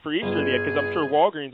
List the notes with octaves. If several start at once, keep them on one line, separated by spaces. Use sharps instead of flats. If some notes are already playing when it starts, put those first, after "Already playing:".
G1 G#4